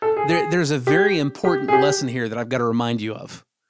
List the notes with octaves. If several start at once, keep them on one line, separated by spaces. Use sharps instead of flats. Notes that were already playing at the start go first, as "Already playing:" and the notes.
A4
G#4
G#4
G4
G4
G#4
G4